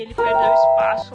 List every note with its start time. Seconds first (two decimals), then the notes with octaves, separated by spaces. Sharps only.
0.18 A#4
0.26 E5
0.34 G5
0.42 B4